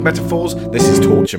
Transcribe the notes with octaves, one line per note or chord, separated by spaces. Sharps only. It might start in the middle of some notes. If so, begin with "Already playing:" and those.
Already playing: A1 A2 F3
G#1 F#2 C#3 G4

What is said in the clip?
metaphors. This is torture